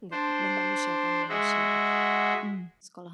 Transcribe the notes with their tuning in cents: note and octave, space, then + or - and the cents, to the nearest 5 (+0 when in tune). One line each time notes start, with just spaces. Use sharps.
D4 +0 C5 +0
G#3 -5 F#4 -5 E5 +0